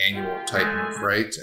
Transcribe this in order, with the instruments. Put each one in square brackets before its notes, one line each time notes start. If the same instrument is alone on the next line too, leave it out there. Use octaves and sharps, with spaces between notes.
[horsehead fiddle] F4 G4
[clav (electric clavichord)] G#3 A3 [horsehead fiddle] G#5